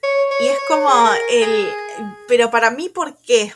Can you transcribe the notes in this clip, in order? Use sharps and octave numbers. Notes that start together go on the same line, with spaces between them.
C#5
C#5
C#5
G#4
A#4
G#4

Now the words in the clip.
Y es como el, pero para mí, ¿por qué?